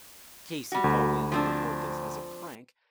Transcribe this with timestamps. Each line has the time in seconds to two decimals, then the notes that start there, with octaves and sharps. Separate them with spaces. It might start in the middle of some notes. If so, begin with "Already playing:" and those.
0.72 G3 F#4
0.84 D2
1.32 F3 C4 D4